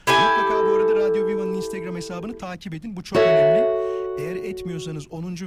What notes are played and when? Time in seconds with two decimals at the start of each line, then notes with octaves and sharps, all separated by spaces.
0.07 E4 G4 A4 G#5
3.15 F#4 A4 C#5 E5